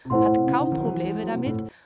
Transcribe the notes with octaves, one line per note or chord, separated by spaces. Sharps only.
C3
A2 E4 C5 F#5 C6
A2
C3
C#3
C#3
D#3
F#3
E3
G#3
G#3
F#3
C3
A2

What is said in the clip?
hat kaum Probleme damit